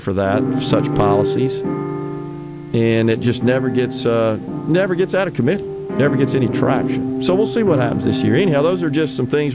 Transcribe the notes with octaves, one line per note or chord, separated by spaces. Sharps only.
C3
B2 D3
C3 D#3
C3
D3 F3
D#3 G3
D3 F3
C3
B2
C3 D#3
D#3
D3 F3
D#3 G3
F3 G#3
B2 D3
B2
B2
C3
B2 D3
C3 D#3
C3
C3
C3
C3
C3
C3
B2 D3
C3 D#3
C3 D#3